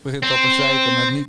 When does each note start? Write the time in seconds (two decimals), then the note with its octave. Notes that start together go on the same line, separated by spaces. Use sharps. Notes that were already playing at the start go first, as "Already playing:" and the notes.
0.23 C4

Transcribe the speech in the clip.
begint al te zeiken met niet